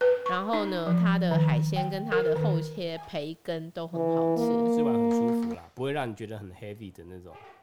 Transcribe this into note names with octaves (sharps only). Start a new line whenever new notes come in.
B4
C#6
D#4
F3
D#3
G5
A#4
D#3
E3
A#3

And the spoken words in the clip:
然后呢，它的海鲜跟它的厚切培根都很好吃，吃完很舒服啦，不会让你觉得很 heavy 的那种。